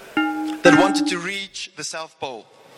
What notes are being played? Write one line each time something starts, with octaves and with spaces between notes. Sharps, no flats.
D#4
D4
D#4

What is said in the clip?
that wanted to reach the South Pole.